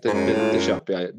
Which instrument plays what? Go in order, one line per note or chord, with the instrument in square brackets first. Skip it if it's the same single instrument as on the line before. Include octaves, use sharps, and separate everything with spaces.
[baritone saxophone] G#2
[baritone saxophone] F#2 [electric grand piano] G#3
[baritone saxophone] A2
[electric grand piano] F4
[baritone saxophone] F#2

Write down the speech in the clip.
Det, det, det köper jag.